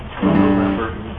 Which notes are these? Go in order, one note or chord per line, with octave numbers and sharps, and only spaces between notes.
G2
E3
G2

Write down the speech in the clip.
of November,